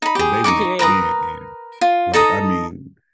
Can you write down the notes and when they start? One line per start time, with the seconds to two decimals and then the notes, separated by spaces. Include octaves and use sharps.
0.02 D#4 B5
0.15 G4 G#4
0.44 D#4 A4 C#6 D6
0.79 A#4 B4 A#5 D#6
1.81 F4
2.14 D#4 A4 A#5 D#6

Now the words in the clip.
and they went in and like I mean